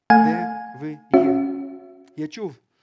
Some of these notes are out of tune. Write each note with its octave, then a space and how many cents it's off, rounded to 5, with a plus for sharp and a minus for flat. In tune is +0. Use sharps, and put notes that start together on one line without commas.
A3 +25 F5 +40 G#5 +0
C#4 -10 F#4 -25 E5 +20